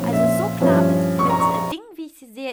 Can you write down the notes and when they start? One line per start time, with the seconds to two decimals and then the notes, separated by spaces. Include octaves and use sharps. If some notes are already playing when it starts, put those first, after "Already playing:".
Already playing: A#2 F3 A#3 C#4 E4
0.13 E5
0.61 G2 F3 C#4 E4
1.19 C#6
1.30 A#5
1.40 C#6